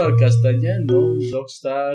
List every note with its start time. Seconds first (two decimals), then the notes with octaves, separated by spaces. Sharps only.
0.04 A#2
0.89 F#4